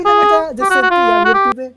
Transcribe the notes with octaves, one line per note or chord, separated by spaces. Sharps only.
G#4
G4
F#4
F#4
F4
F#4
G4